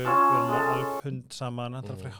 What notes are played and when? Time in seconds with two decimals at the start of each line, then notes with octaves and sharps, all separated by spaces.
0.05 C#4 F4 A5 E6
0.48 G#3 A4